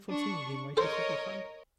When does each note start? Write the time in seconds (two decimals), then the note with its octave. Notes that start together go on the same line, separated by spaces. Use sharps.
0.10 D4 C#6
0.77 A4 A#4 C5 C#5 D#5